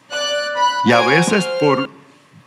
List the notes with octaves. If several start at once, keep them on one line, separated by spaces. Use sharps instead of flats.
D5 F#6
B5 F#6
F#4 C5 G#5 A#5 G#6 D7
C5 F6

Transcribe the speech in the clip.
Y a veces por